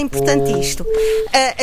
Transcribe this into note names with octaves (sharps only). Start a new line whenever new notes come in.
C#3
A4